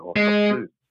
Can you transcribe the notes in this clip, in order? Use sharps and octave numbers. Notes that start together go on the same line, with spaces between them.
G#3